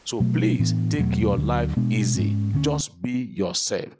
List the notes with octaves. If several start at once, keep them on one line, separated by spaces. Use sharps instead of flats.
B2 F#3 A3
A2 E3 B3 D4
E2 B2 F#3 A3
D2 D3 F#3
B2 G#3 B3 D4
G#2 G#3 C#4
D2 D3 G#3 C#4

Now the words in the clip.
So please take your life easy. Just be yourself.